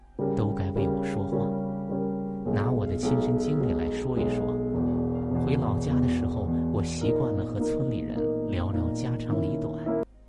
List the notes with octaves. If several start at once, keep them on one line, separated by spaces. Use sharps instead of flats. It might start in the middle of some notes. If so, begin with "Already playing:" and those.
C#3 G3 C#4 G4 A#4
C#3 G3 C#4 G4 A#4
C#3 G3 C#4 G4 A#4
C#3 G3 C#4 G4 A#4
B1 B2 G#3
B1 B2 G#3
B1 B2 G#3
B1 B2 G#3
E1 E2 B2
E1 E2 B2
E1 E2 B2
E1 E2 B2
A#2 A#3 D#4 A#4
A#2 A#3 D#4 A#4
A#2 A#3 D#4 A#4
A#2 A#3 D#4 A#4
D#3 A#3 C#4 E4
A#3 C#4 E4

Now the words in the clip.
都该为我说话。拿我的亲身经历来说一说，回老家的时候，我习惯了和村里人聊聊家长里短，